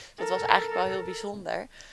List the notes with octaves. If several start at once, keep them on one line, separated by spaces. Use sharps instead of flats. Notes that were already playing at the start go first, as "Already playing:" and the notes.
A4 A#4